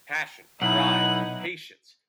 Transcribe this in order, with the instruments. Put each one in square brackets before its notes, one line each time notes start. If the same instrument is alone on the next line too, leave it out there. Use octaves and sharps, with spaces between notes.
[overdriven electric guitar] B1 [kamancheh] D#4 E4 [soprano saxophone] F#5 [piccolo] F#7